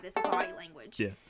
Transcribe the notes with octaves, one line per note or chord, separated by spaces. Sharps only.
A4
D4
B3
E4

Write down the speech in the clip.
this body language. Yeah.